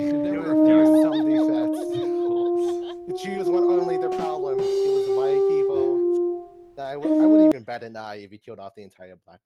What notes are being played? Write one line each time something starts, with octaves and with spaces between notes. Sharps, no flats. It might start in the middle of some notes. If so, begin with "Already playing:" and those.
Already playing: D4
D#4
D#4
F4
F#4
F4
F#4
G4
G4
F4
D#4